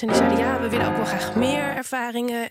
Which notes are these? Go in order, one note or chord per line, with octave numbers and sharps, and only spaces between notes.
F2 C3 F3 A#3 C#4 D#5
G#1 G#2 F3
G#1 G#2 F3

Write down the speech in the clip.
En die zeiden: ja, we willen ook wel graag meer ervaringen.